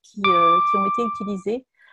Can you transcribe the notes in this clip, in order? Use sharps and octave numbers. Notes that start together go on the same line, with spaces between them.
D6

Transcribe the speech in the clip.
qui, ont été utilisés